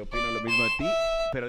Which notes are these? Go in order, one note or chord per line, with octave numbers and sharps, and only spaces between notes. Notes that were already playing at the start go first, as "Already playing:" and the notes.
D5
C6 E7
E5